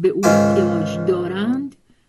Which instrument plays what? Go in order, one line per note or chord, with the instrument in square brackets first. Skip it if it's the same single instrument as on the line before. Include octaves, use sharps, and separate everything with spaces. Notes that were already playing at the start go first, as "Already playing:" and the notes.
[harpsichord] C#2 G#2 D#3 F4 G#5 D6